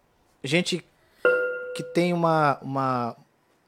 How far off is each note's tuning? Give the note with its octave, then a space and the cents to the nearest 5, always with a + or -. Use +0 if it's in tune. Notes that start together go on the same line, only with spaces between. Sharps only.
B4 +15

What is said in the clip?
gente que tem uma, uma.